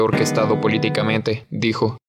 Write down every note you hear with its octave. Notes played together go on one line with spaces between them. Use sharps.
D3 D#3 F#3 G#3 B3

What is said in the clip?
orquestado políticamente, dijo.